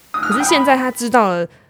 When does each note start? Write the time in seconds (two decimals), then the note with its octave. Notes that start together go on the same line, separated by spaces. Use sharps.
0.14 D#6
0.23 F6
0.32 D#6
0.40 G5
0.49 B5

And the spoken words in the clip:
可是现在他知道了，